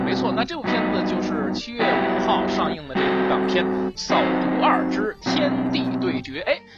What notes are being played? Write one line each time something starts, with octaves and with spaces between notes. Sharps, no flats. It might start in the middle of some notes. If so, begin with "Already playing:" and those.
Already playing: B2 G3 C4 F#4 B4
G2 F#3 B3 D#4
G2 F#3 B3 E4 G4
G3 C4 F#4 A4 C5
F#3 C4 D#4 F#4 C5
B2 F#3 C4